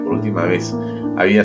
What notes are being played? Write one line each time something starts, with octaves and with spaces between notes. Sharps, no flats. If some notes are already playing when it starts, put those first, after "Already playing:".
Already playing: A#3 D4
A2
E3
A#3
D4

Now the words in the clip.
por última vez, había